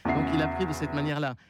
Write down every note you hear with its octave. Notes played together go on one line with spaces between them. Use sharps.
E2 C#3 F#4 E5 C7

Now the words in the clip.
Donc il a pris de cette manière-là.